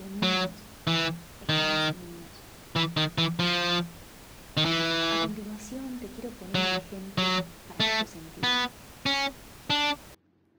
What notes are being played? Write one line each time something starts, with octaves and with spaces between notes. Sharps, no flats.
F#3
E3
D#3
E3
D#3
E3
F3
D#3
E3
F#3
F#3
A3
B3
C#4
D4